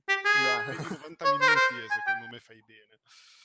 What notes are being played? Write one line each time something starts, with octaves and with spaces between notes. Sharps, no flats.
G4
G#4
C#5
C5
A#4
C5
G#5
G5